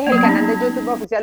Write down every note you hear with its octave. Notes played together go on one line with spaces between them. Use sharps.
A#3
F#3
B3
C#4
D#4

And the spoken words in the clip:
es el canal de YouTube oficial